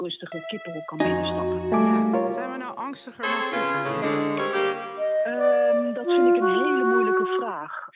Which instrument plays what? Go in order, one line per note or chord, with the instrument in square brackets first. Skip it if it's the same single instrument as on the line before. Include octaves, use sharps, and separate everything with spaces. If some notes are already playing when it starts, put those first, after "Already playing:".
[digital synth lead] E5
[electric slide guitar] F2 G#5 [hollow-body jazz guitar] D#4 [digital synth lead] F#4
[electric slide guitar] G3 A#3 [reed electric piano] A3 G#5 D6
[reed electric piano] F4 A#4 C#5
[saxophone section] C4 G#4 A4 C5 C#5
C#3 B3 F4
A2 C#3
D3 G#3
G3 C4 A#4 C#5
G3 A#3 G4
[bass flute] D#5
D5
F4
F#4